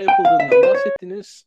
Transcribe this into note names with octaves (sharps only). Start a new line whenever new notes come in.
G5
F5
E5
B4
C5
C#5